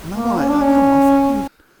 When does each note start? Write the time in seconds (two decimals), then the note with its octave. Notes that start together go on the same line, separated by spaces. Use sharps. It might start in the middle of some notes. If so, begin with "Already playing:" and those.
0.12 A#3
0.38 C#4
0.49 D4
0.60 C#4